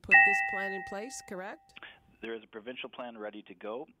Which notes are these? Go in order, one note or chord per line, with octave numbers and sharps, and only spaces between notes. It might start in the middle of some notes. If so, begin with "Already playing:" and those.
G5 A#6 B6 E7